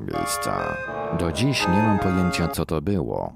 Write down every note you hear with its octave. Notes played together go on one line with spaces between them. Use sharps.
G#4 D5 F5 C#6
C5 D#6
A#2 D3 E3 A3
G3 G#3
G#2 D#4 G#4 G#5 A5 D#6
C#4 G#4 F5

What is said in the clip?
miejsca. Do dziś nie mam pojęcia, co to było.